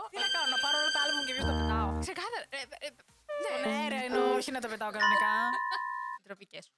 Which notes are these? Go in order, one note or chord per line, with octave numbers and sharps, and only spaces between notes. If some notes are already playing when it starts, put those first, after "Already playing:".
G6
D#2
D5
A3
A#3 C4 G#4
B5 C6 A6 A#6